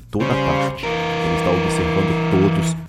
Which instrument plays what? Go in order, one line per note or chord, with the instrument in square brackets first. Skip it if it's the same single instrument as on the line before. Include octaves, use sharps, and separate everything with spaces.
[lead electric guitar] C#3 [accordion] G3 C5
[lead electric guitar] E3 A#4 [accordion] A#3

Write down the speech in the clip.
toda parte. Ele está observando todos,